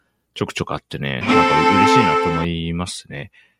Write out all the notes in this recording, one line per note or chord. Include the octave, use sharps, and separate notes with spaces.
C4 A4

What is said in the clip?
ちょくちょくあってね、なんか嬉しいなと思いますね。